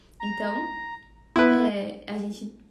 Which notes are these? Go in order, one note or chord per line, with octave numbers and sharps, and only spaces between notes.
A#5
B3 E4 B4